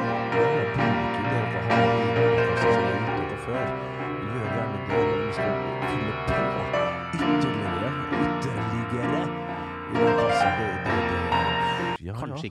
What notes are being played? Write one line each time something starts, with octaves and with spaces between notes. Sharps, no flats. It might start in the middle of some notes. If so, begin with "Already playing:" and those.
Already playing: A#1 A#2 G3 A#3 C5
G4
A#1 A#4
A#2 G3 A#3
A#1
A#2 G3 A#3
A#1 A#4
C5
C5
A#2 G3 A#3 A#4
C5
D2 G4
C3 G3
D2
C3 G3
D2 A#4
C3 G3
D2
C3 G3
F2 D5
D3 F3 A#3
F2
D3 F3 A#3
F2
D3 F3 A#3
F2
D3 F3 A#3 A#4
C5
D5
F5
F1 G5
F2 F3 A#3
F1 A#5
F3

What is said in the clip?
Ja ja, bruk jo det dere har i verktøykassa som vi har gitt dere før. Gjør gjerne det, men om vi skal fylle på ytterligere, ytterligere i den kassa, det, det, det ja, Kanskje ja.